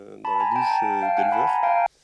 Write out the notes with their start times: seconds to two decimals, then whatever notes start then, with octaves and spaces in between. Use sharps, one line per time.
0.25 A5 B5
0.40 G#5 A#5
0.56 G5 A5
0.71 G5 A5
1.01 F5 G5
1.17 F#5 G#5
1.32 A5 B5
1.48 G#5 A#5
1.63 F5 G5